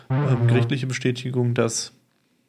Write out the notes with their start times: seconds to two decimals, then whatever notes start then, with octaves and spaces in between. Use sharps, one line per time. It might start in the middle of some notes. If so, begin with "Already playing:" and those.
0.10 C3
0.18 D3
0.25 C3
0.37 A#2